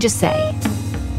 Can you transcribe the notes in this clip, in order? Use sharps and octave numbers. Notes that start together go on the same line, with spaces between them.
D#5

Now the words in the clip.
just say